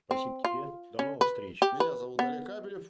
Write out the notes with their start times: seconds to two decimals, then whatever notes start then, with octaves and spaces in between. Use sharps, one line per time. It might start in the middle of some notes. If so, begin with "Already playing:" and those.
0.11 C4
0.45 F4
0.99 C#4
1.21 B4
1.62 G4
1.80 B4
2.19 B3